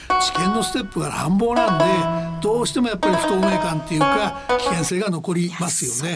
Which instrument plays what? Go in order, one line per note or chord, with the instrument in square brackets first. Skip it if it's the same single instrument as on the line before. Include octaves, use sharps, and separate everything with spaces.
[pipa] F#4
F#4
E4
F#4
E4
D#4
E4
D#4
E4
D#4
C#4
B3
C#4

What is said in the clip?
治験のステップが乱暴なんでどうしてもやっぱり不透明感っていうか危険性が残りますよね。